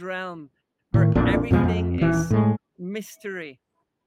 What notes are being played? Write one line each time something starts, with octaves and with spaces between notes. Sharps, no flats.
A2 D#3
A1 F2 A#2 D4
F2 B2 F3 G#3
F2
D#1 E3
A2 G#3